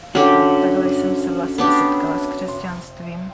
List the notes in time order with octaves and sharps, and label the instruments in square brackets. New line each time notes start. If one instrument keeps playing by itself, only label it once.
[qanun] D3 G4 [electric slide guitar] C#4 F#4
[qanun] B3 D4 G4